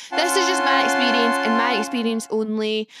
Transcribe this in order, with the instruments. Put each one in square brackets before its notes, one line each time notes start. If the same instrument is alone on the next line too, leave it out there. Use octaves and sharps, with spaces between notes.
[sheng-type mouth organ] C#4 F4 F#5 A5 C6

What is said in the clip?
This is just my experience and my experience only.